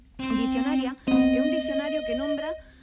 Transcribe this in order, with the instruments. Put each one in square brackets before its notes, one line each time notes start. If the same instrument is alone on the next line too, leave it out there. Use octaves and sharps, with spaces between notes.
[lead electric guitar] C4
[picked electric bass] B3 C4 [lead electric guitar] D#5